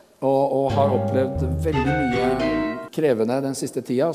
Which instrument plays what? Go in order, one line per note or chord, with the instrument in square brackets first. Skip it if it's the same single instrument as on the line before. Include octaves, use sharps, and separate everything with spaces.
[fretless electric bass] G#2 G#3 [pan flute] G3 [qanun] A#3 C#4 G4
[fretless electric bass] E2 D#3
[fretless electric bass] D2 C#3 [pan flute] G#4 [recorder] A5
[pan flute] C5 [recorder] F#5
[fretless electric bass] A1 B3 [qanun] F#4 C#6 [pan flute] G4
[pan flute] D#4 [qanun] A#4 D#5 C6 [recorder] E5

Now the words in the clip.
og, og, har opplevd veldig mye krevende den siste tida.